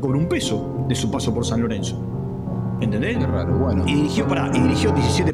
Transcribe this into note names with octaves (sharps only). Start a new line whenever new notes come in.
F1 C5
F2 C#3 F3
F1
F2 C#3 F3
C2 A#4
A#2 F#3
C2
A#2 F#3
F1 C4
F2 C3
F1
F2 C3
F#1 C#4
F2 C3 D#4
F#1 A4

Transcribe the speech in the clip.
cobró un peso de su paso por San Lorenzo. ¿Entendés? Qué raro, bueno. Y dirigió, pará, y dirigió 17